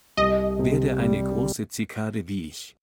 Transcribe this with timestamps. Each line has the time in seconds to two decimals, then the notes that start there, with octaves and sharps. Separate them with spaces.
0.17 C2 D#5
0.59 C3
1.00 G3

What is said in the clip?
Werde eine große Zikade wie ich.